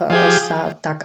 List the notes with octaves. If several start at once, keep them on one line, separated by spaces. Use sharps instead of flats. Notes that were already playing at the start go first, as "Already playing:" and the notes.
F3 G4 G#4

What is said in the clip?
e, sa tak